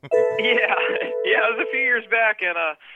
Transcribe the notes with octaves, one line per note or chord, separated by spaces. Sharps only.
A4 B4 E5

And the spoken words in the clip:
yeah, yeah, it was a few years back, and uh,